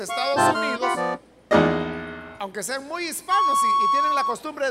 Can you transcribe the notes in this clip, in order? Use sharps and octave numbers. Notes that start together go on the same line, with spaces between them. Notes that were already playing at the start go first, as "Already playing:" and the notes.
F5 C#6
G#2 C3 C4 F4 A5 G6
A3 C6 F6
F4 G4 F#5 B5
F3 B3 D5
A#1 E2 D#4 G#4 D5 D#5
C#6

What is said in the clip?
Estados Unidos, aunque sean muy hispanos y, y tienen la costumbre